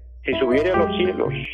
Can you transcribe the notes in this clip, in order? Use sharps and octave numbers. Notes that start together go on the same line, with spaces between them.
E4
G#1 D#5 C7
F2 F#3 G#3 G4
F4 G6
A#1 A#2 C#3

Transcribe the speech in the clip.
Si subiere a los cielos,